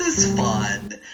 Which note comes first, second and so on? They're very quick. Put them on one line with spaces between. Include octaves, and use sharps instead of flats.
F2 G3 B2 A3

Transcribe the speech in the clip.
is fun,